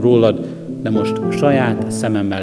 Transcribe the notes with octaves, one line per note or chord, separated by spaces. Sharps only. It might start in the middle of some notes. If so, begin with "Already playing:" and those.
Already playing: C3
E3
E3
C3
A2 A4
F3 G4
A2
A2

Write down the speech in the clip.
rólad, de most saját szememmel